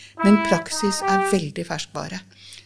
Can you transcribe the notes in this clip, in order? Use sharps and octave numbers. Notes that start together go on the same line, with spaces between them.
E4
D#4
G4